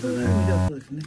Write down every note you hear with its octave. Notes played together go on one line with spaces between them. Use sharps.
F#2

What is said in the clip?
そういう意味ではそうですね。